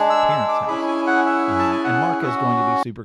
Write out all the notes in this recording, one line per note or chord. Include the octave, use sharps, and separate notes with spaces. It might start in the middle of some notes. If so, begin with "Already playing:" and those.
Already playing: G#3 D4 G#4
E6
E6
D6
C#4 E4 G#4 B5
G#5
F#5
E5
A5
G#5
F#5
C#4 F#4 E5